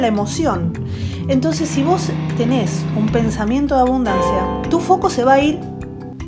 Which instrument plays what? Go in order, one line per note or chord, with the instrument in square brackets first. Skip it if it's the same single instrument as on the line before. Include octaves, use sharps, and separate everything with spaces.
[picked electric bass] C#3
G#1
G1
A3
C3
F#2
F#2
E3
D#3
[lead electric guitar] F#2 D#3
[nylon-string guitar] E2 G2 A3 B3 C5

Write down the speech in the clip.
la emoción. Entonces, si vos tenés un pensamiento de abundancia, tu foco se va a ir